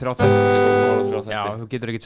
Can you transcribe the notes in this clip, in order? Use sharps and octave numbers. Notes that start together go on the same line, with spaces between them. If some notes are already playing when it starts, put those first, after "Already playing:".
G#2 B3 G4